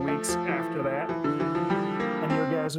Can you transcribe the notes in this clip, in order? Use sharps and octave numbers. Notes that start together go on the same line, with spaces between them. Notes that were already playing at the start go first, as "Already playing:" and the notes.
Already playing: F3
A3
F3
E3
E3
D3
E3
F3
G3
A#3
C4